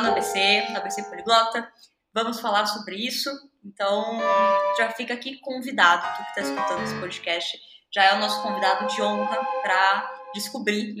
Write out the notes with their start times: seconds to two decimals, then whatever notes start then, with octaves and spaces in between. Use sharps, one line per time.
0.06 G#4 A#4 B4 F5 G5 A5
4.19 D5 B5
6.03 F5 F#5 G#5 A#5 D#6 F#6
6.41 C#4 G#4
6.56 C5 D#5 G5 B5 C#6 D6
6.77 G1 A3 A#6
8.12 C5 G#5